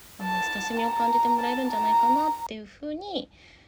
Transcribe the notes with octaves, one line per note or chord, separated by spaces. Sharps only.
A5
A#5
A5
A#5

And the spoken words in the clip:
あの親しみを感じてもらえるんじゃないかなっていうふうに